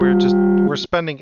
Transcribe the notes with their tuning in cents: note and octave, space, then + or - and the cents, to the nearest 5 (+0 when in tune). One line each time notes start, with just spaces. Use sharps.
G3 +0 F4 +25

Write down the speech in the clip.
we were just we're spending